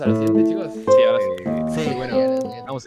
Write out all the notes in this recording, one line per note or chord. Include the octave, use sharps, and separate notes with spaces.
A2
A3
C5
D#2
B3
C4
B3